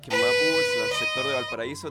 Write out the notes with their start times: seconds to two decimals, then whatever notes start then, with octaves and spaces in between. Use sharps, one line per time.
0.10 B4
0.92 D#5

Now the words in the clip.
Quemapu, el sector de Valparaíso,